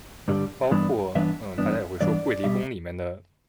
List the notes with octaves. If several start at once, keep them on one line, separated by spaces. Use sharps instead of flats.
G2 D3 G3
G2 E3 B3 D4
G2 E3 B3 D4 E5
G2 E3 B3 D4
G2 E3 B3 D4 D5
B2 G3 E5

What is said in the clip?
包括嗯，大家也会说桂离宫里面的